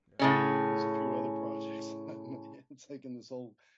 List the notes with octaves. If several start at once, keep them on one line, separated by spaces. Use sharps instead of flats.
A2 C#3 C#4